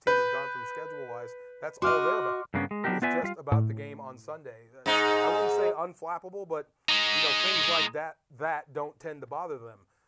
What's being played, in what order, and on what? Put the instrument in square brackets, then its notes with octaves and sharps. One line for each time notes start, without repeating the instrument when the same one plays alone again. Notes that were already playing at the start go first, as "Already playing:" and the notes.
[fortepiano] B4 [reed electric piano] G6
[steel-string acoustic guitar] F#4 D#5 [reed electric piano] C6 D6 F6
[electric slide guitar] G2 C#3 A#3 B3 C#4
G#3
F#3 B3 D4 D#4 G4 A#4
B3 F4 B4 D5 E5 G#5
G3 F4 E5 F5
[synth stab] A2
[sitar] G#2 D#4
[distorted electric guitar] G#3 D#4